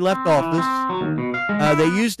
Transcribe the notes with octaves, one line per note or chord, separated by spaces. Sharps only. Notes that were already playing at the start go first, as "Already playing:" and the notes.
C4
E3
C4
F#3
D#2
B2
F5
G#3
E4
B3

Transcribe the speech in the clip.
left office. Uh, they used